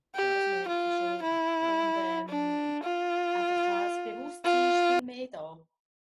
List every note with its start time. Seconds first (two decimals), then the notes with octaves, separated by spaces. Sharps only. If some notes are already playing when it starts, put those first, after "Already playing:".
0.15 G4
0.69 F4
1.22 E4
2.29 D4
2.83 F4
4.45 F4